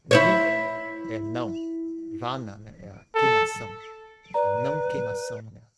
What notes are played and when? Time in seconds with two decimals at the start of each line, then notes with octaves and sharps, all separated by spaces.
0.11 E4 C5 C#5
3.15 A4
4.34 B4 D5 A#5